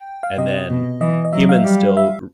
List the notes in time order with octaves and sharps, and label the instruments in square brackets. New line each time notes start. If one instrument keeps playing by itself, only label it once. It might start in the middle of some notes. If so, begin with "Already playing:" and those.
Already playing: [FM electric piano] G5
F5
[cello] C3 [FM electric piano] D#5
[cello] B2
[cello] E3 [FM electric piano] D#5
[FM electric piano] D#5
[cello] F#3 [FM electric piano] E5
[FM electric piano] F5
[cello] G3
[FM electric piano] E5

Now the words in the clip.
And then humans still